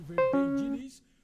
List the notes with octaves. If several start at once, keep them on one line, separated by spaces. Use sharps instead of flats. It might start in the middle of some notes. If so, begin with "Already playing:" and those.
C5
C#4